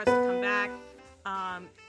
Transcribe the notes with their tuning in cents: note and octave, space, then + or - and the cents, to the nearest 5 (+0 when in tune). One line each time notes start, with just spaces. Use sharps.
B3 +0 B4 +0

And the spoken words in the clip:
us to come back, um,